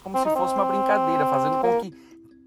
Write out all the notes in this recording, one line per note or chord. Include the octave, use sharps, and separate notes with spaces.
C4
D#4
C4
A#3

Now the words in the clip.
como se fosse uma brincadeira, fazendo com que